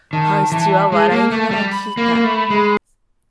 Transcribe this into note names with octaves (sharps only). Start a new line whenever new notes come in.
D#3 A5
E3
G#3
A#3
A3
G3
B5
A#3
A#3
A3
G#3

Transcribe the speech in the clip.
半七は笑いながら聞いた。